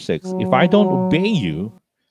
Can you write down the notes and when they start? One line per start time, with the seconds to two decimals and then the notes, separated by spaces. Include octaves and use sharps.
0.24 F#3
0.69 F#3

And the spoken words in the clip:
six. If I don't obey you,